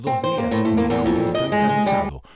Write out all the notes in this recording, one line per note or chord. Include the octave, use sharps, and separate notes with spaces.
C4
C5
A#3
A2
A3
A#3
E2
F2
D#5
G#3
G#3
G3